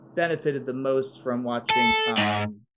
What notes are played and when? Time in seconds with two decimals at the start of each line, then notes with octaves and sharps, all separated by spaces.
1.70 A4
2.18 G#2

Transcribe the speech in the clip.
benefited the most from watching um,